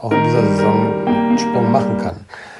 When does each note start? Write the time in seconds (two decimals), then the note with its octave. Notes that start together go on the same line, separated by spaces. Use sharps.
0.11 D#3 A#4
0.35 G3
0.58 G3 A#4
0.83 G3
1.07 A#3 G5
1.30 A#3
1.54 G3
1.78 G3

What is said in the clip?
auch in dieser Saison einen Sprung machen kann